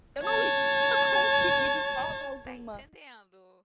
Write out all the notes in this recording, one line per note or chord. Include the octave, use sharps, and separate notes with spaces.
C#5 A5